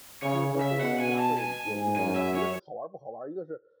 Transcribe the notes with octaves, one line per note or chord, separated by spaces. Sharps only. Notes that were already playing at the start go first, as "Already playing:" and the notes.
C#3 C#5
C#3
E5
B2 F#5
G#5
A5
G#5
G#2
F#2 G#5
E5
C#5